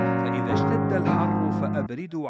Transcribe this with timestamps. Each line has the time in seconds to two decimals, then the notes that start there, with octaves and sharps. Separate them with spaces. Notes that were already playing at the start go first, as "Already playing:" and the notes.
Already playing: A#2 F#3 C#4
0.49 G#1 G#2 D#3 G#3 C#4
1.06 G#1 G#2 F3 C4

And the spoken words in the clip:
فإذا اشتد الحر فأبردوا